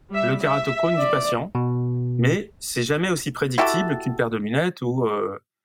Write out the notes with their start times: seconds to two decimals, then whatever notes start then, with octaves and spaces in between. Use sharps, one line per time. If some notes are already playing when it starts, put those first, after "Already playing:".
0.11 G3 E5
0.43 E5
0.98 D5
1.55 B2
3.58 E4 F#4 G4 A4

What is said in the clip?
le kératocone du patient, mais c'est jamais aussi prédictible qu'une paire de lunettes ou, euh,